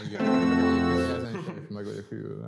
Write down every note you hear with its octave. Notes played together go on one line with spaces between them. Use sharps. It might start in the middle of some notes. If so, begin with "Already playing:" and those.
F2 A3 C4 F#4 A4 C5 E6